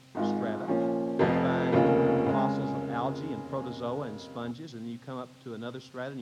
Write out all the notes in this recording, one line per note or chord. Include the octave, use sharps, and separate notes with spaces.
G#1 G#2 G#3 F4
A#2 F3 C#4
F1 F2 F3
F1 D#2 C#3 A#3 F4
C#3 G#3